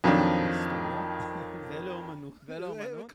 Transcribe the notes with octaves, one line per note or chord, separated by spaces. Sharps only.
F2 D#3 F3 F#3 C4 D4